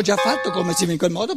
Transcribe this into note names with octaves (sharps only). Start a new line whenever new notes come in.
C5 G#5 C#6 D#6 A6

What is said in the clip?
già fatto come si in quel modo